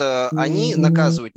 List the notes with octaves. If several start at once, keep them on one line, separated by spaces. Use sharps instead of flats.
D#3
E3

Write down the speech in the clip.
э, они наказывают